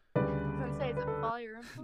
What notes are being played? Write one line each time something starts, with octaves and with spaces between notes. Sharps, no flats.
D2 C#3 G3 B4 D5
B4
A4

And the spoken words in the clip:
I was gonna say, is it follow your impulses?